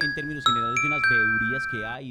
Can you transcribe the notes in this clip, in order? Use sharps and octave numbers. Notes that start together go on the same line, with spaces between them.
G#6
E6
D7
G6